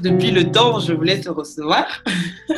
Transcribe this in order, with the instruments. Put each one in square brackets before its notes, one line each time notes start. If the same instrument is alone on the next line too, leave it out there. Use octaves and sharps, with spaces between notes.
[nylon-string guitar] C3 D#3 F#3 F4 F#4